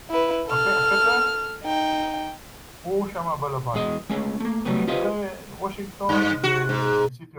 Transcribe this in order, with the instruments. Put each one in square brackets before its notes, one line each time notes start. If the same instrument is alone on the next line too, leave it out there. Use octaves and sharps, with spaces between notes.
[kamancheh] E4 B4
A4 F6
D#4 G5
[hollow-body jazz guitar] E2 G#3 G#4 D#5
G#3 A3 C#4 G#4
A3 A#3
F#3 G3 A3 B3
F4 G4 B4 C5 D#5 F5
[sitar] G2
F#4
G#2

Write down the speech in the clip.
אוקיי? הכתר הוא שם הבעל הבית. ובשביל זה וושינגטון ו City